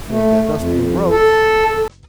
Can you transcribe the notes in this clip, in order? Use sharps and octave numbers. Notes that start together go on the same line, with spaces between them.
A3
F2
A4